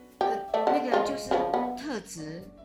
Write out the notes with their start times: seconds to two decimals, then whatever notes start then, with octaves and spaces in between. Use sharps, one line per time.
0.21 G4
0.54 A3 D5 E5
0.67 D3
0.92 G#3 F4
1.31 C#3 F3
1.54 B3